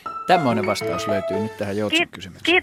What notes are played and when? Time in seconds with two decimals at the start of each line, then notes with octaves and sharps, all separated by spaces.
0.06 E6
0.34 F5
0.51 F#3
0.63 C#7
0.81 A2
0.93 D#6
1.09 E5
1.33 A4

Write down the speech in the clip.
Tämmöinen vastaus löytyy nyt tähän Joutsen kysymykseen.